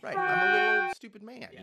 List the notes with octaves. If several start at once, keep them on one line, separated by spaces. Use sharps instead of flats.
F#4 G5